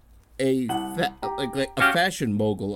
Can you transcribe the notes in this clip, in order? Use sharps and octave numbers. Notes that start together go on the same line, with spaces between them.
C2 F#5 F#7
G4 A#5
C#4 F#4 G4 F5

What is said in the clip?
a fa- like like a fashion mogul.